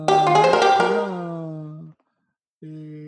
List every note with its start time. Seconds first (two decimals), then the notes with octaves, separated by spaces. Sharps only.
0.08 G4
0.27 F4
0.35 G#4
0.44 C5
0.53 A#4
0.62 G4
0.80 A#4